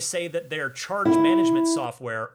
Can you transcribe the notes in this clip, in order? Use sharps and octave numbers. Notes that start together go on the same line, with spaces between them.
E4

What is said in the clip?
say that their charge management software,